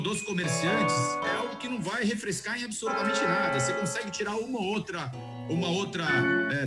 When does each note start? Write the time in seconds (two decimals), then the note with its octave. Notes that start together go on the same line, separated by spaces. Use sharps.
0.15 D#7
0.43 E3 C#5 D5
0.67 B3 D4 C#6 C#7 F7
1.22 A3 C#4 F5 B5 G7
2.87 A3 C4 C#4 G#4 A4 B5
5.13 A#2 B3 C#5
5.53 A2 G4
6.07 C#3 F3 A3 C#4 F4 F#6 A6 C#7